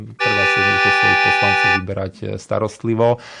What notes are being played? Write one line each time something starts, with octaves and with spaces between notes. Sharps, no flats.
G4 B4 G5 G#5 A6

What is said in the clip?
treba si jednoducho svojich poslancov vyberať eh, starostlivo